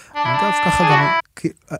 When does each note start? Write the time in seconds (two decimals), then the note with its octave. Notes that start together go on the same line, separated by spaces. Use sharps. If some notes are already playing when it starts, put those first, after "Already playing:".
0.15 D4
0.25 E4
0.33 D4
0.82 G#4
0.89 F#4
0.97 E4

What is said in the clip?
אגב, ככה גם, כי-